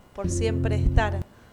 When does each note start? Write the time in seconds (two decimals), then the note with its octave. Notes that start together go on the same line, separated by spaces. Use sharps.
0.24 F2 F3
0.47 C3
0.70 F1
0.91 F1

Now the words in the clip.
por siempre estar.